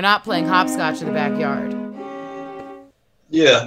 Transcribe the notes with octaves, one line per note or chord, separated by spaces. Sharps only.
C4 D#4
G#3 B3
C#4 G4